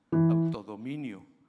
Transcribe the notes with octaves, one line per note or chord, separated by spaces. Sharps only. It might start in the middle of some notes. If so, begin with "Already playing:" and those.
E3